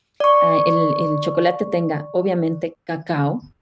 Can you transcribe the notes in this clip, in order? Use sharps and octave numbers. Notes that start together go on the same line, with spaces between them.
D5 C#6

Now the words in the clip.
el, chocolate tenga obviamente cacao,